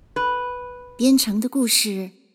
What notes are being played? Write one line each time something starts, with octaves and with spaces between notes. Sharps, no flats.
B4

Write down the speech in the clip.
编程的故事